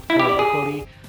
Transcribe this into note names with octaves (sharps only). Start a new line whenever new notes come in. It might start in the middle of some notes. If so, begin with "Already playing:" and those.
E4
G4
D5
G#4